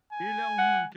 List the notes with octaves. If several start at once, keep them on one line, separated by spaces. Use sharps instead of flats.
G#5
F#5